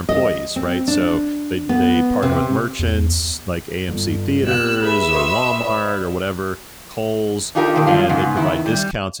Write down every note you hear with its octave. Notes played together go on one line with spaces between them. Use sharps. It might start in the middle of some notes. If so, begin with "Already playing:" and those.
D#5
C4
D4
B3
C3
E2
G1
B3 G4 E6 F#6
G#4 B4 E5
C6 C#6 D#6
D5 B5
D4 D#4 F4 G4 A4 A#4
A#2 D#3 B4 G5
F2 G3 F4 F5
G#2 C#3 B3
D#3 E4
G3